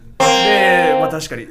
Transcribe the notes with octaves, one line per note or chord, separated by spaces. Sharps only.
A#3 C4